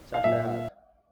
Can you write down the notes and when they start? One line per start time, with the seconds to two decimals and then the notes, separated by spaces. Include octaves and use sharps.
0.14 F5
0.24 A#2 E5